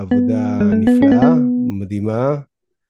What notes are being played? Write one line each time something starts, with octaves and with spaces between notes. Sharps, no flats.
B3
G#3
A3
B3
C#4
B3
B3